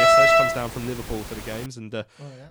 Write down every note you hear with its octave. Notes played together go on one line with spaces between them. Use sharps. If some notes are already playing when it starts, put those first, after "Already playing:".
Already playing: E5